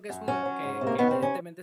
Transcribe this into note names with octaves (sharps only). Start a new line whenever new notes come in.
F#2
F#3 C#4
F#3
G#2
C3
A#3
D#3 B3
C4
C3
C#4